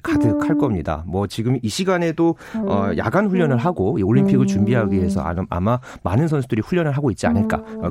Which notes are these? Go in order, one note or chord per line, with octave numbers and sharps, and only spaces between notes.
E4
D4
A3
G3
A3
A#3
G3
A#3
A3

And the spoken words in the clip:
가득할 겁니다. 뭐 지금 이 시간에도 어, 야간 훈련을 하고 이 올림픽을 준비하기 위해서 아마 많은 선수들이 훈련을 하고 있지 않을까 어,